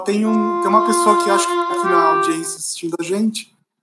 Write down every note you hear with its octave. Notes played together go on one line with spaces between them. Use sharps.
F4
G4